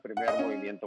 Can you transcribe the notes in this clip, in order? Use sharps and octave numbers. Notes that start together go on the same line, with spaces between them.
F#5
D#5
C#4